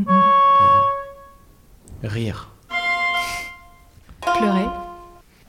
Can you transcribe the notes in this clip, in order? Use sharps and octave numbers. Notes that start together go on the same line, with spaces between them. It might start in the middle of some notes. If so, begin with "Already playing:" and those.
C#5
F5 C6
G#3 F4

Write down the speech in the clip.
mm. Rire. Pleurer.